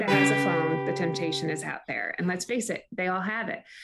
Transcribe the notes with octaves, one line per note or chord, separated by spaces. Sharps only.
C#3 G4 B4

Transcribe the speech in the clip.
that has a phone, the temptation is out there. And let's face it, they all have it.